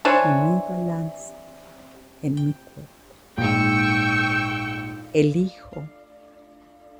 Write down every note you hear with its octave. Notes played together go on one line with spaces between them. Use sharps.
E3 D4 C5 C#5
A#1 G#2 G5 C#6 E6